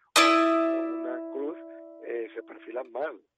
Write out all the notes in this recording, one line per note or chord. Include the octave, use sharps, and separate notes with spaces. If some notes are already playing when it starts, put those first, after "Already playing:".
E4 D5 E5 D#6